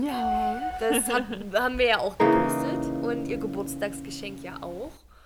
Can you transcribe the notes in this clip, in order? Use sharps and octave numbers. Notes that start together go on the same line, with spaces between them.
F#5
C#3 E3 A#3 D#4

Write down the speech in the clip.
Ja. Das hat, haben wir ja auch gepostet und ihr Geburtstagsgeschenk ja auch.